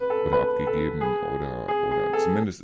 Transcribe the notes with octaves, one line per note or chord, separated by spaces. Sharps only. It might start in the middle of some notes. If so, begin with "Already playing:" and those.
Already playing: B4
A4
B4
A4
G#4
G#4
G#4
A4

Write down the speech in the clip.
oder abgegeben oder, oder zumindest